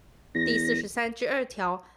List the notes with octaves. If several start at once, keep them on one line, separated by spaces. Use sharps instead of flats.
E2 A#6